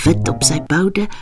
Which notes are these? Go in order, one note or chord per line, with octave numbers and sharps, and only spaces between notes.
G#2
A#2
C3